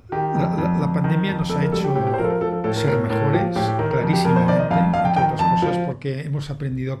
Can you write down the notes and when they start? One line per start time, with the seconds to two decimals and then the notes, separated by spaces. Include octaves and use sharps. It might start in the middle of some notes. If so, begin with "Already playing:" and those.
0.12 D#3 G4
0.35 F2
0.58 F2
0.81 F2
1.04 D#3
1.27 F2
1.49 F2 A4
1.61 A#4
1.72 G3 A4
1.84 G4
1.95 A2 G4
2.07 G4
2.14 C5
2.18 F3 A#4
2.24 A4
2.30 A#4
2.41 F3 A4
2.52 A4
2.64 A2 A4
2.76 A#4
2.87 A2 A#4
3.10 A2 A#4
3.22 A4
3.33 F3 G4
3.56 A2 G4
3.68 G4
3.79 D#3 A#4
3.91 A#4
4.02 F2
4.13 G4
4.25 F2 A#4
4.36 C5
4.48 D#3 D5
4.59 D#5
4.71 F2 F5
4.93 F2 F5
5.05 G5
5.16 D#3 G5
5.39 F2 A5
5.62 F3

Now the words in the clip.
la, pandemia nos ha hecho ser mejores, clarísimamente, entre otras cosas, porque hemos aprendido a